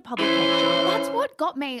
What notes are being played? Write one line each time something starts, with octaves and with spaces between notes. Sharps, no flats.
E3 C#4 C5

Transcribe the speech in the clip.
publication. That's what got me.